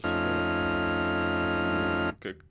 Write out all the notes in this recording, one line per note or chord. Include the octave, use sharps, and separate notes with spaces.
F2 A3 C#4 D#4 F4 F6